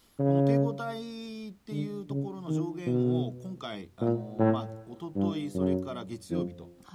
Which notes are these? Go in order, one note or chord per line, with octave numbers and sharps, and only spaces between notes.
C#3
D3
C#3
D#3
B2
A#2
A2
G2
F#2
F2